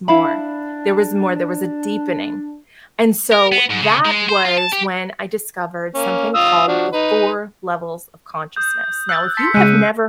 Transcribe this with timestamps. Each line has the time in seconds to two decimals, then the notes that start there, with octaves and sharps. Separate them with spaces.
0.08 D4 E4 F5 B5
3.32 A#4
3.52 B3
3.70 G#2
3.83 C#3
4.05 G#3
4.29 C5
4.45 F4
4.58 A5
4.73 G4
5.95 A#3 C#4
6.34 F4 D#6 E6
6.68 F3 D4 F#4
6.92 D#4 B4
8.56 D#6 G6
9.09 E6 F#6 A6
9.37 A5 C6 B6 C#7
9.54 C#3 G#3 F#6 C#7 D#7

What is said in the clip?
more. There was more. There was a deepening. And so that was when I discovered something called the four levels of consciousness. Now, if you have never